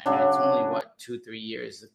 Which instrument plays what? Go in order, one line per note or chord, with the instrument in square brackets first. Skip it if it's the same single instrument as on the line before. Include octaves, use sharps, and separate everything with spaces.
[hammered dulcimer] C#3 F#3 D4